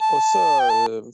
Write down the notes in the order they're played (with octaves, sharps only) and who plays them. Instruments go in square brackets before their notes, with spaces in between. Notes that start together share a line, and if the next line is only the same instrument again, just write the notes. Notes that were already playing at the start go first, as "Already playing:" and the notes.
Already playing: [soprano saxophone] A5
G5
A5